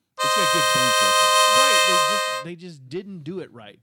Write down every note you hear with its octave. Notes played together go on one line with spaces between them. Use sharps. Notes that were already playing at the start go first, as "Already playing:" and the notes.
C5 D#5